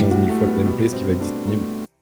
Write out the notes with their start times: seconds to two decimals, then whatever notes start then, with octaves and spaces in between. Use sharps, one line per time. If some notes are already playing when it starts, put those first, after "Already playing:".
Already playing: A2 G3 E4 G4
0.11 A2 F#4
0.29 A3
0.38 G3
0.48 B3
0.66 B2 B3
0.93 B2 C4
1.20 A3 D4
1.47 A3